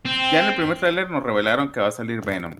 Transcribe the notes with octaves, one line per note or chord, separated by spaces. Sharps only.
C4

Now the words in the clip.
ya en el primer tráiler nos revelaron que va a salir Venom.